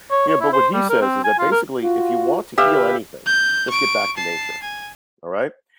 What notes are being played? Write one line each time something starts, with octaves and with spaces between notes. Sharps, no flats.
C#5
C#5
E4
C5
G3
A#4
C4
G#5
F4
A#4
F4 F#4
D3 G4 B4 E5 F5
G6
C#6 D7
A5 C7
G#5